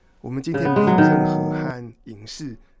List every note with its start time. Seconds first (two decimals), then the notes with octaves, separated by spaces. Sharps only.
0.54 C#3
0.65 B3
0.76 G#3
0.87 F#3
0.98 D#3